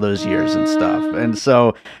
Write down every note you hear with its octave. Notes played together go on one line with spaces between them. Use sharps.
D#4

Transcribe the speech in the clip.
those years and stuff. And so